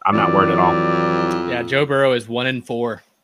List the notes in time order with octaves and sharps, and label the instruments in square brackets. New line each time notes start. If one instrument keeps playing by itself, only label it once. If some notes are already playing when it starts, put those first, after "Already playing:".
[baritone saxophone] F2 [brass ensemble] E3 F#3 [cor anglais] D5